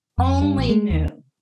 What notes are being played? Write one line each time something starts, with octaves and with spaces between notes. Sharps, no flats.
F2
G2
A1
G#3
D#2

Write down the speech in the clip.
only knew